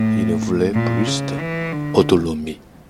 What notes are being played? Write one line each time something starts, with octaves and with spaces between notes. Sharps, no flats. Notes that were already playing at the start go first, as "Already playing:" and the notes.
Already playing: A2
A#2
C#3
E3
D3